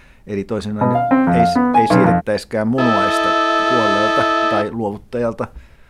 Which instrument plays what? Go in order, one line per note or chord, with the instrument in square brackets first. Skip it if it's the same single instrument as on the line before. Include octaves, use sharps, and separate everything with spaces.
[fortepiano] B2
F5
C4
F2
F5
B3
G#5
B1
F2
[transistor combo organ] E4 D#5 [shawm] A4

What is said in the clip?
Eli toisin ei, ei siirrettäisikään munuaista kuolleelta tai luovuttajalta,